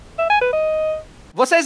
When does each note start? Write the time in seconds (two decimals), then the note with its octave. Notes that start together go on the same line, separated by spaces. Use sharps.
0.18 E5
0.30 G#5
0.41 B4
0.52 D#5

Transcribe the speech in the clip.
Vocês